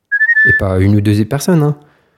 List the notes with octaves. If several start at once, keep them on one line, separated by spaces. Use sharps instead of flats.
G#6
A6
A#6
A6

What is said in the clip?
Et pas une ou deux personnes, hein.